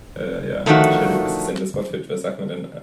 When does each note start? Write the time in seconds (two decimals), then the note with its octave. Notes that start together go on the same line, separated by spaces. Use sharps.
0.66 D3 D#3 F3 A3 F#4